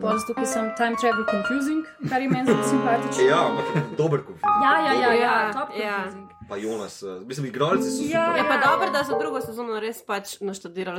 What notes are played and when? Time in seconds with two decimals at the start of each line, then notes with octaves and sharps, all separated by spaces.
0.11 D6
0.37 C4
0.52 E5
0.93 C#6
1.12 F6
1.28 D#5
1.44 F6
2.47 C#3 F3 G#3 A3 C4 C#4 D#5
3.15 E2 A#4 C#6
4.44 G#5 D6 D#6
7.71 A3 B3 C4 A4
8.14 A3
8.38 B5 D6 G#6
8.66 C#5 C6 C#6
9.11 A4 A#4 D5 G5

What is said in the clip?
pa zato, ker sem time travel confusing, kar je meni zelo simpatično. Ja, ampak dober konfuzij. ja, ja, ja, ja, Ja, top ja. confusing. Pa Jonas, eh, mislim, igralci so Ja, super. Je pa ja, dobro, ja. da so drugo sezono res pač naštudirali.